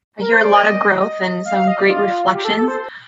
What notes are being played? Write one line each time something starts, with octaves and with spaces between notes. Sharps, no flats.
A#4
C5
D5
D#5
F5
F5
D#5
D5
F4
G4
A4
A4
C5